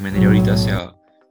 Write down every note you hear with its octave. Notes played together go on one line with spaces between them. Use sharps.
B1 A2 F#3